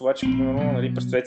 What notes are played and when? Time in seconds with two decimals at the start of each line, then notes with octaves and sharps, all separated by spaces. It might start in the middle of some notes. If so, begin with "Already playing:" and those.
0.22 A#1 C4
0.57 B2 F#3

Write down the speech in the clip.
обаче, примерно, нали, представете